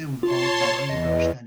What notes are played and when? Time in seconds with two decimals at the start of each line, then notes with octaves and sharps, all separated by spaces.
0.23 F4 C#5 A5 C6
0.89 E2 D#5